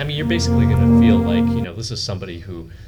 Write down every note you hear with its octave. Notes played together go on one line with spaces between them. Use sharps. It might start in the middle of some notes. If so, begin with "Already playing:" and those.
F2 C3 A#3